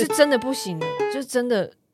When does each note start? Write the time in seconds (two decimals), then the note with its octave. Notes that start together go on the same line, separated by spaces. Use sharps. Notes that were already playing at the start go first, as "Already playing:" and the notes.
0.10 A4
0.81 B4
0.99 G#4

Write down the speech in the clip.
是真的不行了，就真的